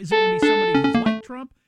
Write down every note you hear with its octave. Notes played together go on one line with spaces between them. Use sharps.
A4
D4 A4
C#4
C#4
A#3
A3